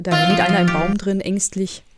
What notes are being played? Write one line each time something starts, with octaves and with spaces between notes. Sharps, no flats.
C4 F4
F3
F3
G4